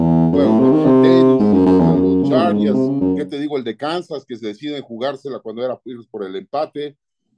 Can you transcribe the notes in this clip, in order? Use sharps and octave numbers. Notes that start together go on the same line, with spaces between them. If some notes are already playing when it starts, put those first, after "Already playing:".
Already playing: E2
F#2
A2
C3
D#3
C3
G#2
F#2
F#2
E2
F#2
C#3
C3
A2
G#2
G#2
C3
C#3
F#2